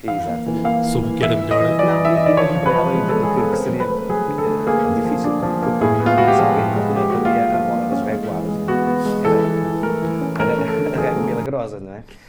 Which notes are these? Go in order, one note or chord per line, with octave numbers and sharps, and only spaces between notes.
E3 F5
A#3
E3
A#3 F5
E3
E3
E3 E5
E3
D#5
E3
E3 D5
E3
E5
E3 D#5
D5
F3 C#5
F3
B4
F3
G#3
G#3 A4
G#4
B3 A4
C4 A#4
F#3
B4
A3
F#3 G#4
D3
A4
A3
A#3 G#4
A#3
F3
D4
F3
A#3
A2 G#4
B3
F4
G#3 F#4
G4
F3 G#4
A2
G#3
F3 G4
A#3 F#4
F4
F3
F3 F4
A#3
C#4
G#3
E3
G#3
B3 F#4
B3
G#3
E3 A4
E3
E3
A3 A#4
E3
C#4
A3 A#4
C#4
A4
D3
F3 G#4
A3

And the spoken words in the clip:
Exatamente. Soube o que era melhor. Não, e, e mesmo para ela eu entendo que, que seria eh, difícil, porque porquê? Se alguém, na altura havia a moda das reguadas, não é? Era a, a régua milagrosa, não é?